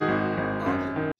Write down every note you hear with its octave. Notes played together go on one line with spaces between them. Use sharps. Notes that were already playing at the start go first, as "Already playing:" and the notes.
Already playing: G#2 D#3 D#4 F#4 G#4
G#1
G#1
F#2
D#3